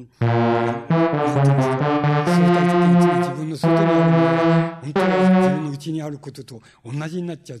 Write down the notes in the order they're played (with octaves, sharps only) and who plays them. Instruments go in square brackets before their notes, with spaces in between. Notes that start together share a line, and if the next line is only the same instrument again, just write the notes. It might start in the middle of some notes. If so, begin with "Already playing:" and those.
[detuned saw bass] A#2
E3
D3
C#3
C3
D3
D3
F3
E3
G3
F#3